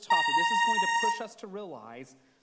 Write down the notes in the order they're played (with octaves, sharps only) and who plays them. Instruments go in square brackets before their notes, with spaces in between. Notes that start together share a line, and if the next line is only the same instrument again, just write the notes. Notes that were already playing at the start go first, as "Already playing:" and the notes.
[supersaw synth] A#5